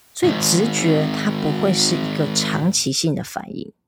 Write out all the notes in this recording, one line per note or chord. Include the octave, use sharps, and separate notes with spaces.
G#2 D#3